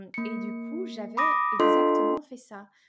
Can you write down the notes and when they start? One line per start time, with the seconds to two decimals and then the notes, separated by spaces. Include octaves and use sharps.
0.14 A#3 C#7
1.17 B5 D6 D#6 A#6
1.60 D4 F4 A4 D#5 C6